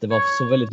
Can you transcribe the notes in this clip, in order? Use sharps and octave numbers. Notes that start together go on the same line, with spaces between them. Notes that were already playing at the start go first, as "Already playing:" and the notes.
C#5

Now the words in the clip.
det var så väldigt